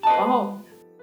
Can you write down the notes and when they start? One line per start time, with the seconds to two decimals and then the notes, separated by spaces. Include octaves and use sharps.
0.03 A5
0.07 D#5
0.10 C5
0.14 B4